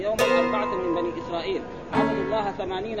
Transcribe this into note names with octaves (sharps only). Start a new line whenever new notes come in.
B3 A#4 C5
D#2 A3 C#4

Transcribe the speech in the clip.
يوما أربعة من بني إسرائيل. عبدوا الله ثمانين